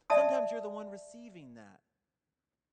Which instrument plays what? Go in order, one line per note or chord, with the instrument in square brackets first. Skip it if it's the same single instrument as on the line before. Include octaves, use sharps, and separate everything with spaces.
[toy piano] D5 E5 A5 D#6